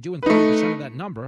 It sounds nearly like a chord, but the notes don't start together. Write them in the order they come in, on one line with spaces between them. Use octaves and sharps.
B4 D#4 A3